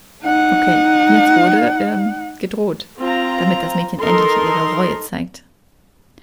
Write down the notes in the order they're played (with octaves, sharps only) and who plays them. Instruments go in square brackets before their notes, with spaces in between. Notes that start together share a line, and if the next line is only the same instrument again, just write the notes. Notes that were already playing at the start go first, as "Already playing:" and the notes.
[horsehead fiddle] D#4 F#5
[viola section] C4 F4 A#5
D#4 A4 A#4 C6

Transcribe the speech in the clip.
Okay, jetzt wurde ähm, gedroht, damit das Mädchen endlich ihre Reue zeigt.